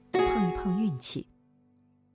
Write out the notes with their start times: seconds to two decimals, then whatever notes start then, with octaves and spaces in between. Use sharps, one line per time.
0.15 F#4 G#4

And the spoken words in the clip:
碰一碰运气。